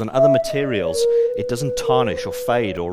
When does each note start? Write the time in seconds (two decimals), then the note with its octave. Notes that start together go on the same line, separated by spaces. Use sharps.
0.14 E5
0.49 D#5
0.63 D5
0.77 C#5
0.92 A#4
1.22 B4
1.52 B4
1.81 A#4
2.00 C5
2.11 B4
2.62 C#5